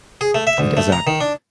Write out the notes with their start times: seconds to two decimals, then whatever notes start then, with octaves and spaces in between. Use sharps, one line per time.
0.21 G#4
0.35 A3
0.47 E5
0.58 D2
0.77 A3
0.92 A#5
1.07 D#3
1.21 D4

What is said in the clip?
Und er sagt,